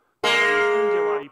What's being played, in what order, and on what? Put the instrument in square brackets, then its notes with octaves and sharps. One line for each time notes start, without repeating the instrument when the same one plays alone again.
[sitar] G#3 A#3